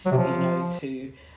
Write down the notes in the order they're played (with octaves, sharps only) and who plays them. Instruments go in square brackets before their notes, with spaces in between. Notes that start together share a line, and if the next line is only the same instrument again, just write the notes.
[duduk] F#3
C3
F3